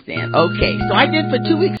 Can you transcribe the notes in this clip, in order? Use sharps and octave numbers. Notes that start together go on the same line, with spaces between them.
A#2 F6
G#3 F6
G#3
A#2 F#5
A#2
G#3
G#3